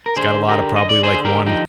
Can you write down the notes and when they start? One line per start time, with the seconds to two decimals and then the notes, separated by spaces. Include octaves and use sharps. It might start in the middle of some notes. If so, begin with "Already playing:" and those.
0.06 A#4
0.16 D3 G#4 C5
0.48 D3 G4 A#4
0.76 D#5
0.82 D3
0.89 D5
1.03 G#4 C5
1.13 D3
1.25 G4 A#4
1.46 F3 D#4 G4